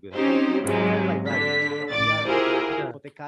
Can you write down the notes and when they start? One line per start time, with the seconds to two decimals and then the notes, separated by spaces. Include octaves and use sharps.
0.13 C4 C#4 D#4 G4 C5
0.62 C#2 G#2 C3 F#3 G#3
1.27 D3 B6
1.91 A1 D5 D6 A6
2.27 E4 F4 G4 G#4 A#4 C5